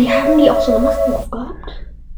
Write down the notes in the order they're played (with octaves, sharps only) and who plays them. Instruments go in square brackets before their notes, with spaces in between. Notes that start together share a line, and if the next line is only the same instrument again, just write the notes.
[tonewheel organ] C#5 E5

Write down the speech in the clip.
die haben die auch so eine Masken aufgehabt.